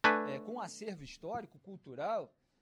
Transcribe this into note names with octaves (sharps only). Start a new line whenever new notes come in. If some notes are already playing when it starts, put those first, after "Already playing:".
A3 D4 B4 G#5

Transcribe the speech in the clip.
é, com acervo histórico, cultural,